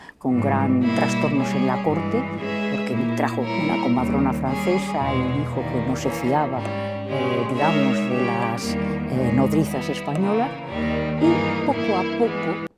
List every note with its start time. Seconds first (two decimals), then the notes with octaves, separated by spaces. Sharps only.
0.31 G#2 E3 G3
0.82 B2 G3 A#3 E4
1.34 G3 C#4 G#4
1.86 G2 E3 G#3
2.38 G#3 C#4 G#4 B4 E5
2.90 A#2 A#3 E4
3.42 G3 A#3 E4 A#4 C#5
3.94 D#2 C#3 G3
4.46 G3 C#4 G#4
4.97 E2 B2 G#3
5.50 E2 D#3 G3 A#3
6.01 E3 A#3 C#4
6.54 G#2 G3 C#4
7.05 C#3 G#3 C#4 G4
7.57 G#3 D#4 A#4 C#5 E5
8.09 C#3 G3 C#4 G4
8.60 E2 D#3 G3 A#3
9.12 E2 D#3 G#3 C#4 G#4
9.64 G3 B3 E4
10.17 C#3 E3 A#3
10.68 D#2 D#3 G3
11.20 G2 E3 A#3 D#4 G#4
11.72 G2 E3 A#3 E4
12.24 E3 G#3 B3